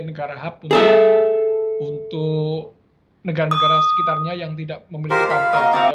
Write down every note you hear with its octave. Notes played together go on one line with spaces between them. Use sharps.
G#4 A4 E5
D#6
G#3 F4 G4 A#4 C5 C6
F5 B5
A#3 F#4 D#5 C#6
C4 E4 F#4 F5 G5 A5 D6